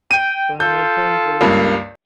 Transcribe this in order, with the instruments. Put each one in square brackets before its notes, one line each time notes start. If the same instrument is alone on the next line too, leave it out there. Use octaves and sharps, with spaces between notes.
[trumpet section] G5 [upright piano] D#7
[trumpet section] F4 A4 [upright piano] G6
[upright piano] C#2 G2 A#3